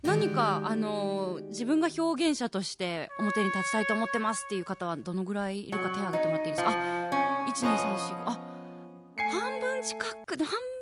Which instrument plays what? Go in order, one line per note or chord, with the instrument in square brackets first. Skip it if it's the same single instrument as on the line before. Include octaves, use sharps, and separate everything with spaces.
[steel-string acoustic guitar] D#3 G#3 F#4 G4 D5
[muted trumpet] C#5
[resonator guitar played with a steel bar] F#3
D#4
F3
C#4
[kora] F3 B3 C#4 D#5
[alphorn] A3 [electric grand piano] G#5 C7 C#7